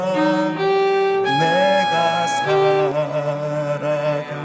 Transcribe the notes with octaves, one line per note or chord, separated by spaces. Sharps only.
D#4
G4
G#5
G4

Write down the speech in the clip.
내가 살아감을